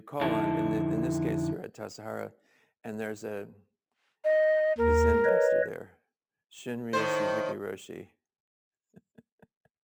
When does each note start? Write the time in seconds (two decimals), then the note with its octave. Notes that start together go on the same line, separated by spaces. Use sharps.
0.21 F2 D3 D#4 E4 A4 A5
4.24 D#5
4.78 D#2 A#4
5.24 B4 C#5 D#5
6.93 A2 D#3 C5